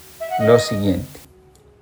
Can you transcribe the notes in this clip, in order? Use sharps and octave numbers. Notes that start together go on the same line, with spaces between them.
E5
F#5
D#5